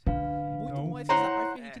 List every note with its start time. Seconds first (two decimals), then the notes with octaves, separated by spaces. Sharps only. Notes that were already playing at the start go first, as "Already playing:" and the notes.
0.07 D3 B4 F5
1.09 E4 C5 C#5 F#5 A#5